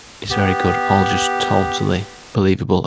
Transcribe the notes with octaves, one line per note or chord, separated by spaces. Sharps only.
B3 G4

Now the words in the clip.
is very good. All just totally believable.